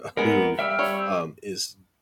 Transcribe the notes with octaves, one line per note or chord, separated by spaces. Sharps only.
G#3 B3 G#4 A#4
G3 E5 F5 G5 E6
G3 C#5
C4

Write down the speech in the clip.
who um, is